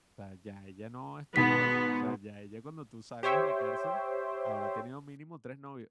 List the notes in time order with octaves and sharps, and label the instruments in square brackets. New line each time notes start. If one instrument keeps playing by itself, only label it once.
[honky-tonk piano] G#2 B2 D#3 [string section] B3 [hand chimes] B6
[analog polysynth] G4 C5 C#5 E5 G5